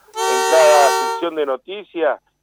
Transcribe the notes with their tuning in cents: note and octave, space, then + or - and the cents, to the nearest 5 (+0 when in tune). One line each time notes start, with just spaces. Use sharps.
G4 -45 A#4 -30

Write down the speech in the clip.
en cada sección de noticias,